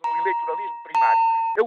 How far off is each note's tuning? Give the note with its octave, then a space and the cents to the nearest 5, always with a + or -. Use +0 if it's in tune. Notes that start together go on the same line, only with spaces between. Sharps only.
A#5 +10
A#5 -45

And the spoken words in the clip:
no eleitoralismo primário. Eu